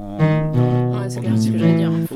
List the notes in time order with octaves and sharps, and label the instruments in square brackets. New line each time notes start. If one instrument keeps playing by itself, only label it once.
[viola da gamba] D#3
B2
A2
E3